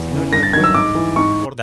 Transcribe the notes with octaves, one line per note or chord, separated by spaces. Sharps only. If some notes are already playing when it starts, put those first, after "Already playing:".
Already playing: E2
C#3 E3
G2 A#6
A6
D#3 F#3 G#6
E6
G#2 D6
E3
G#2 C#6